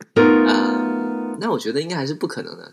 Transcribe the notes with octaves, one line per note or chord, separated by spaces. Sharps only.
A3 B3 D#4 F4 A#4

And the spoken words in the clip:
啊？嗯，那我觉得应该还是不可能的。